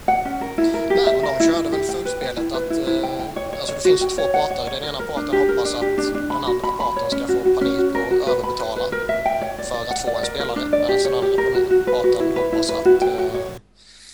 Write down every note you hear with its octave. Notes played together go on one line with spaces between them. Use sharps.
F#5
C#4
A#4
E4
A#4
G4
E5
A#4
E4
E4
G4
G5
B4
G5
E4
B4
E4
E4
G5
G5
C#5
C#5
C#5
F#4
G5
C#5
F#5
C#5
C#5
A#4
A#4
D4
G4
A#4
D4
G4
D4
D4
B5
F#4
B5
B5
C#5
C#4
F#4
F#4
C#4
F#4
A#4
F#4
B4
B5
B4
B4
A#4
E5
G5
C#5
D5
D5
F#5
D5
A#4
A#4
D4
D5
G4
C#5
G4
A#4
F#4
F#4
B4
F#4
E4
B4
E4
B4
F#4
G5
F#4
C#5